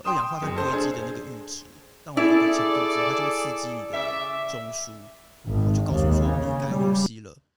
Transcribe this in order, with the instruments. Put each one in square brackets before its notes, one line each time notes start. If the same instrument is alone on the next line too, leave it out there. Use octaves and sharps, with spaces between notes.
[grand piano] G5 C6 D#6 E7
F#1
A4 C5
D4 G#4
[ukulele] E4 [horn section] G#4 A4 D5
[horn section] C#3 D5 E5
[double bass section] G#1
D#2
C#3
G3